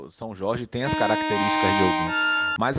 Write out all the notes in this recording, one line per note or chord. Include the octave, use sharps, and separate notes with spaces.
D#4
G5 C6
A5 F6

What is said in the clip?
São Jorge tem as características de Ogum. Mas